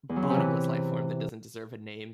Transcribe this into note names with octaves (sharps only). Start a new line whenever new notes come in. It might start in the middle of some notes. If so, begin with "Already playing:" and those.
E2
F#3
C#3
C3
E3